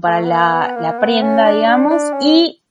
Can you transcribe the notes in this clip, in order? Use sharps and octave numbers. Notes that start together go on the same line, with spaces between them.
A3
B3
A#3
B3
A#3
B3
C#4
D4
D4
D4
C#4